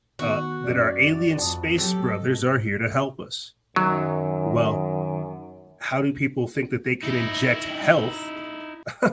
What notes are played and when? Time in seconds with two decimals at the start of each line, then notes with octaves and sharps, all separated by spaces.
0.19 D#3 B3 F#4 F#6
0.64 F#2 D5 D#5
1.39 F2 A5 D#6
1.78 F#3 G4 A4
2.06 G#2 D#5
3.76 F#2 D#3 F#3
7.03 D#4 E4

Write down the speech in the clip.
uh, that our alien space brothers are here to help us? Well, how do people think that they can inject health